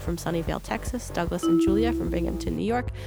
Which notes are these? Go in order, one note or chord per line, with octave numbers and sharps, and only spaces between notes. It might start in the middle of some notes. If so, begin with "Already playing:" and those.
E4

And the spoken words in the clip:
from Sunnyvale, Texas, Douglas and Julia from Binghamton, New York,